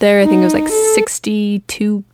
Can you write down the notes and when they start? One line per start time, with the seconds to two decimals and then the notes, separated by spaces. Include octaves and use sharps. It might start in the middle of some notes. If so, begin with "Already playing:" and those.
0.23 D#4
0.72 A4